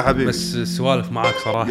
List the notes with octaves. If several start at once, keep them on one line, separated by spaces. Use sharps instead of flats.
F3 A3
C5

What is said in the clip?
حبيبي بس السوالف معاك صراحة